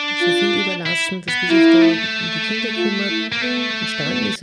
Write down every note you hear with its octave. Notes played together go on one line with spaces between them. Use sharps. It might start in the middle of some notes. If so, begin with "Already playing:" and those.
Already playing: D4
F4
E4
B3
A#3 E4
A3
F4
E4
A#3
A3 B3
B3